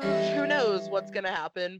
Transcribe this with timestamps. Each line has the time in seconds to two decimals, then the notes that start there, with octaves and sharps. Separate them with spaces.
0.01 E3 G3 A3 D4 B4 D#5